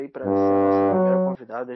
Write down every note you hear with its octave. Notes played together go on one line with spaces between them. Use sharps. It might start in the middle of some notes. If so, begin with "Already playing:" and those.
G2
F#3